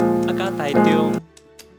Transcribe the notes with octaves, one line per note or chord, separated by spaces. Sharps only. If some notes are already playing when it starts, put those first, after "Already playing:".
Already playing: A#2 F3 G#3
A#2 F3 G#3